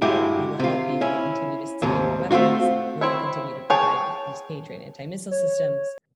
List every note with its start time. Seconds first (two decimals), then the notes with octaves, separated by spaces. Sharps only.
0.02 G2 G#3 E4 F#4 G4
0.59 C3 F4
1.01 C#4 E4
1.82 D#2 G#2 C3
2.31 A3 C4 D4 F4 F#4
3.01 C4 E4 C#5 E5
3.70 G#4 C#5 G5 A5
5.31 C#5